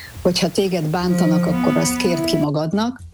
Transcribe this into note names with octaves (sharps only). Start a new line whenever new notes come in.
F3
B3
E4